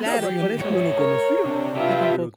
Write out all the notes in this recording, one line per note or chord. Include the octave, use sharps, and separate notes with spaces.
G4
G#2 C#5
A#4 C#5
C3 D4
F4 G4 B4 E5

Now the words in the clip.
Claro, pero yo, por yo eso. no lo conocía. Yo Pero tampoco.